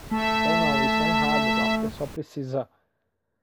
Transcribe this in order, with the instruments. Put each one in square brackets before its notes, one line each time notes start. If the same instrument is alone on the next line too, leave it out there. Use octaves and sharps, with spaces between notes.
[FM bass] A3 [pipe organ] E5 [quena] A5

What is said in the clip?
Então, não, isso é errado. A pessoa precisa